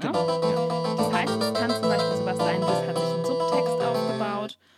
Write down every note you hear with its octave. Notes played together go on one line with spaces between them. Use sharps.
E3 D4 F4
C4 E4
E3 A3 C4
A#3
E3 A#3
A3 C4
A2 A#3 D4
F4 A4
A2 G4 A#4
A#4 D5
A2 C5 E5
C5 E5
E3 E5
F5
C5 E5
A2
E3 D4 F4
E4
C3 D4 F4
E3 C4 E4
E3
E4
E3 A#3 D4
A#3
C3 A#3
A3 C4
C3